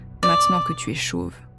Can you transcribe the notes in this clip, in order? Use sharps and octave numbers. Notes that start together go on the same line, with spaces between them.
D5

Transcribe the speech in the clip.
maintenant que tu es chauve,